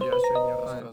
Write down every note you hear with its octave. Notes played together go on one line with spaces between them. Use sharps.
C5
B4
A#5
D#5